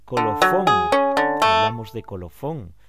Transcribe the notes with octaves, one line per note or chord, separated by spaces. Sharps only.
D3
F#3
G#4
C#4
D3
A3